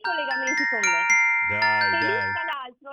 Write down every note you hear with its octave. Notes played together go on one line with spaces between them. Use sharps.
A#5 F6 G6
A6
C7
A#6
A#5 F6 D7
C7
A#5 F6 A6
G6
A6
A6